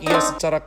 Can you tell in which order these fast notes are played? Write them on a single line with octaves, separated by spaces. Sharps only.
D#4 D4 C4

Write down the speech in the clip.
ia secara